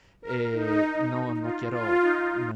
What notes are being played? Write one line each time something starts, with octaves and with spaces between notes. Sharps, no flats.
A#4
D#4
F4
F4
D#4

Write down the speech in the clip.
Eh, no, no quiero,